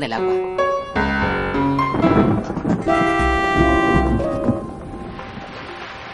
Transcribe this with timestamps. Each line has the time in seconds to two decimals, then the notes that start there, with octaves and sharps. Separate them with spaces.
0.17 F#3
0.58 C#5
0.95 C#2
1.21 F#1
1.54 C#3
1.79 C6
2.02 E4
2.86 E4 G4 E5 F5
3.57 C#4 E4 F4
4.20 C#5 D#5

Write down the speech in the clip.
del agua.